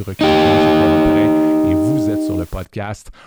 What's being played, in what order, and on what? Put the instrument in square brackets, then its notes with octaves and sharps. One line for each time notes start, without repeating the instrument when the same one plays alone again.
[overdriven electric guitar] D#4 G4